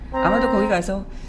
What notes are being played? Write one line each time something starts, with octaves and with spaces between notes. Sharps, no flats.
C4 A#5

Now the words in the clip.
아마도 거기 가서